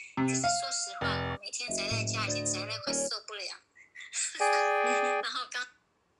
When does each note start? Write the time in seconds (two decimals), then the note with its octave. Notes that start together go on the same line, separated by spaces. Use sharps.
0.17 C3
0.44 F5
1.01 F1
1.68 F#1 F#4 D#5 E5
1.91 A2
2.27 D2 C5 D5 D#5 A6
2.87 D#1 C#4 A#4
4.40 G#4 D5 G5 G#5